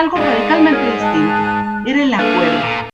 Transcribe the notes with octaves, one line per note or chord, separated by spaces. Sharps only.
E2 G#2 G#4 D5 D#5 F5
F4 A#4 C#5
G#3 A5 F#6
A3 A#3 D4 G#4 A4 B4 F5 D6
A#2 A#5